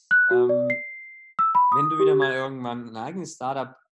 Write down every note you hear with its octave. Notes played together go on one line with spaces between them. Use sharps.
F#6
F#4
D5
C7
E6
B5
D#6
G4
G#6